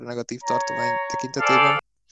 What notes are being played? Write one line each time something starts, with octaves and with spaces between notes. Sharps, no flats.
C#5 A#5
G#4 A4 C5 D5 F5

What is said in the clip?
a negatív tartomány tekintetében.